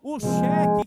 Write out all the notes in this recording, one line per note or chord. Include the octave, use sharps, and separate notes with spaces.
C2 A#2 F3 G#3 C4